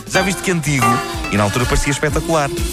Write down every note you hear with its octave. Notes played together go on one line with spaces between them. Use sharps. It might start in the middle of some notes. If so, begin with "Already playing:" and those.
G5
G4
E5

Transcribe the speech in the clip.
Já viste que antigo? E na altura parecia espetacular.